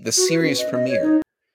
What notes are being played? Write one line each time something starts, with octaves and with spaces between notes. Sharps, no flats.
F#4
B4
C#4
D#5
D#5
C#5
D#4